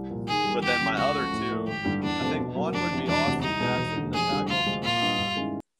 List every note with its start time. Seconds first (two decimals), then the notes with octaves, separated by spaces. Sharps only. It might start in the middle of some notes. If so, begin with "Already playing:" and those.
Already playing: C2
0.10 A#2 F3 A#3
0.27 D#3 G#4
0.44 G3 A#3
0.62 E2 G4
0.80 C#3 F#3
0.97 C#2 F#4
1.15 C#3 F3 A3
1.33 A2
1.51 F3 A3
1.67 G#1 G4
1.85 G2 D3 G3
2.03 E2 D4
2.21 C3 F3 A3 C4
2.38 B2
2.55 F#3 A#3
2.73 F1 D4
2.90 E2 C3
3.07 E1 D4
3.25 D2 C3
3.42 C2 D#4
3.60 B2 G#3 B3
3.78 E1
3.96 D#2 D3
4.13 F1 G#4
4.31 F2 D3 G3
4.48 D2 F4
4.66 C3 F3 G#3 C4
4.83 A#2 F4
5.01 G3 B3 D4
5.18 G2
5.35 D#3 G#3 C#4 E4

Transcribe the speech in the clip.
But then my other two, I think one would be Austin Jackson, the tackle from uh,